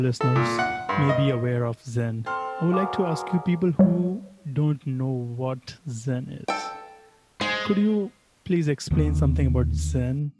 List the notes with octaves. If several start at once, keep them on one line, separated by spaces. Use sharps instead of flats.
A4
A#2
F#5
G2
D#5
C4 A4 C6 F6
B2 F#3 G#4 A#4 F5 D6
G3 C#5
A4 G5
G#3 C5
D#2 D3 D#3 B3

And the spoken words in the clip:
listeners may be aware of zen I would like to ask you people who don't know what Zen is. Could you please explain something about Zen?